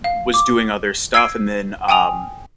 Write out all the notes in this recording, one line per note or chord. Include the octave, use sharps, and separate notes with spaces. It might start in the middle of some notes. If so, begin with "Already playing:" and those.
F5
D6
E6 G#6 C7 D7
G5 G#5 D#6 F7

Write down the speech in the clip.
was doing other stuff. And then, um,